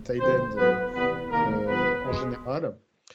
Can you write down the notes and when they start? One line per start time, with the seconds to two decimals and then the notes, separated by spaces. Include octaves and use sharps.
0.19 D3 F3 A3 C4 C5
0.56 A2 F#3 A3 B3 B4
0.93 C3 E3 G3 B3 B4
1.30 C3 D#3 G3 A#3 A#4
1.67 D3 F3 G#3 B3 B4
2.04 B2 G#3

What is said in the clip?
tight ends en général.